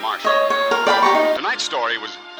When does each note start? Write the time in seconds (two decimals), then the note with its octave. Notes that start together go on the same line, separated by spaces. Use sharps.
0.24 C#5 D#5
0.50 C#5
0.71 A#4
0.87 D5 G5 A#5 B5
1.02 G4 A#5 C#6
1.15 D#4